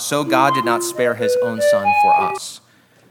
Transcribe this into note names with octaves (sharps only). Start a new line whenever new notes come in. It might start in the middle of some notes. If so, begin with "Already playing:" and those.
E4
C6
F4
D#5
B4
D5
G#5
G4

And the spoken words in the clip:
so God did not spare his own son for us.